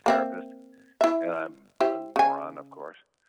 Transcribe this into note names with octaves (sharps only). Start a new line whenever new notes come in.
A#3 C4 E5
E4 E5
E4 G4 C5
C#3 G#5